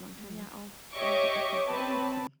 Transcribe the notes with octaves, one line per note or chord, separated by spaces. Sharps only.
G4 C#5 D#5 E5 C#6 D6
C4 B4 A5